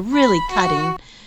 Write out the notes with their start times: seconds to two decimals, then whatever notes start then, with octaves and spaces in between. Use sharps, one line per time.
0.14 B5
0.51 F#4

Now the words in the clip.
really cutting,